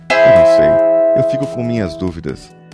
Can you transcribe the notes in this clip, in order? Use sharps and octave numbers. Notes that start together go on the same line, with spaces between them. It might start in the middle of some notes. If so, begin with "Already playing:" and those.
E4 G#4 C5 E5